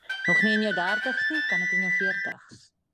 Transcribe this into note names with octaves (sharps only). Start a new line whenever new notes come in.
G6
B6
A6
G6
F#6
F#6
G6
A6
A6
B6
G6
A6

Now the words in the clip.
Nog nie in jou 30's nie, kan dit in jou 40's.